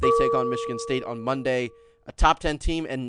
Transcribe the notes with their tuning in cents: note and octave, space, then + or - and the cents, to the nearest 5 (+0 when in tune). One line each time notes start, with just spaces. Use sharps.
A#4 -10 D6 -45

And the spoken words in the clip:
they take on Michigan State on Monday a top 10 team, and